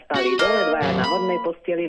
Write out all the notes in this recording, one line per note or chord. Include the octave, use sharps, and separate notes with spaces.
F#4
A#3 D#5
D#2 F#3
B5